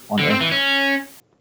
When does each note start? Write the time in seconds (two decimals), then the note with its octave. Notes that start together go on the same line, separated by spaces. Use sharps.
0.19 D3
0.30 C4
0.41 E3
0.52 C#4